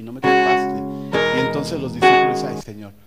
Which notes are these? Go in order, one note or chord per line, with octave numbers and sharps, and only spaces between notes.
C#3 G#3 C#4 F#4
E2 B2 G#3 D#4 A#4
D#3 G#3 C#4 F#4 G#4